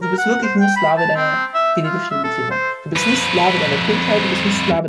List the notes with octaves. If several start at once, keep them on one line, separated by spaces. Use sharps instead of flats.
A#4
F#5
C5
G5
B5
A5
C4
E5
F4
E5
A4
C5
F2 B4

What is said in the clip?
du bist wirklich nur Sklave deiner genetischen Limitierung. Du bist nicht Sklave deiner Kindheit, du bist nicht Sklave